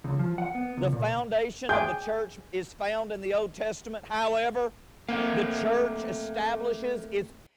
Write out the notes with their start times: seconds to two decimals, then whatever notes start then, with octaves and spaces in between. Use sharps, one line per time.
0.04 C#2
0.19 F3
0.38 F#5
0.55 B3
0.77 C#2
0.93 A#2
1.69 G#4 G5 G6
5.09 A3 A#3 C4 F5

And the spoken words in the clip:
The foundation of the church is found in the Old Testament. However, the church establishes its